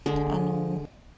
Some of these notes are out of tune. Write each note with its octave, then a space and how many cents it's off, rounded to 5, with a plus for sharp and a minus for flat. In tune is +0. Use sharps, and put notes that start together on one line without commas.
D3 +0 G#3 +0 D4 -45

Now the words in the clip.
あの